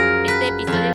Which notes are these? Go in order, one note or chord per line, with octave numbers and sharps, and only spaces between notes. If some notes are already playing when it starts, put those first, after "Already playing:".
Already playing: F#2 F3 F#4 G#4 A#4
B4
F2
F3